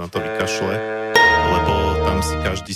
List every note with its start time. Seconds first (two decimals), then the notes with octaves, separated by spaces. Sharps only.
0.14 A2
1.16 D#2 A#4 D#5 F5 A#6